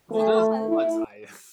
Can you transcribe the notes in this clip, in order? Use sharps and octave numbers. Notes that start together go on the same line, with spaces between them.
A3
E4